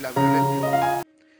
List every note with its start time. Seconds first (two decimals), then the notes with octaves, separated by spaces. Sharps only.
0.16 C#3 A#5
0.42 C#3
0.63 F4 D#5
0.73 F5
0.82 G#5